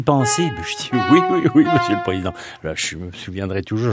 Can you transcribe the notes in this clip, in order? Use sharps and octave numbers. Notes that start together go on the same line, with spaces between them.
G#4
F#4
F4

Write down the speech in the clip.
penser? Ben, Je dis oui, oui, oui, Monsieur le Président. Là, je me souviendrai toujours.